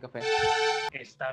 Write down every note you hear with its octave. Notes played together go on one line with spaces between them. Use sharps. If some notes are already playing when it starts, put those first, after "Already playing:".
A4 F#5 G5 A5